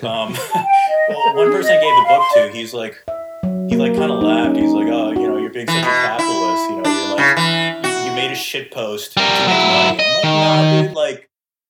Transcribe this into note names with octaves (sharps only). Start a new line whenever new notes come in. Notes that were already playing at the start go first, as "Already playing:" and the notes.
A5
G5
D#5
A#5
G#4
D#5
B5
F5
C6
D5
E5
F#3
A#3
G4
D#4
C#4
D#4
F#4
E3
B2
E4
D4
C#3
E3
F#4
G3 A#4
F#3 E4
D#5
D#3